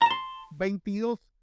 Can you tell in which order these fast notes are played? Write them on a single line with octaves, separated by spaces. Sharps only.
A#5 A5 C6